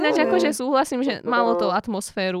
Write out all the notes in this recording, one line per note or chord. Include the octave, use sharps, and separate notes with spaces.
C#3
C3
D#3
D#3
F#3
F3